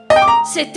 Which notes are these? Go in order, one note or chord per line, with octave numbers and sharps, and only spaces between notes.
D#5
G5
D6
A#5